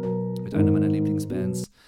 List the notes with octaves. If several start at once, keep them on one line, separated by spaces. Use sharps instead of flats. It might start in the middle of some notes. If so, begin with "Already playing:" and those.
Already playing: B2 F#3 B3 A#4
G#2 D#3 G#3
B2 F#3 B3